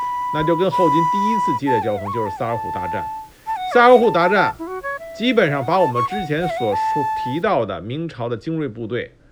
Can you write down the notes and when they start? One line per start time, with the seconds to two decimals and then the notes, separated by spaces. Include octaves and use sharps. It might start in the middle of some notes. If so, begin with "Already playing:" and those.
Already playing: B5
0.71 B5
1.67 A5
1.82 F#5
1.98 E5
2.06 C#6
2.14 B5
2.26 A5
2.37 F#5
2.49 A5
3.47 A5
3.56 F#5
3.72 C#5
3.88 F#5
4.04 A5
4.20 A5
4.36 A5
4.59 E4
4.67 F#4
4.83 C#5
4.99 E5
5.46 E5
5.62 F#5
5.70 B5
5.78 A5
5.94 C#6
6.10 F#5
6.41 F#5
6.50 E5
6.57 F#5
6.73 A5